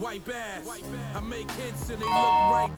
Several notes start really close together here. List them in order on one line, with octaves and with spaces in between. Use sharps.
C#6 A#5 F#5 D#5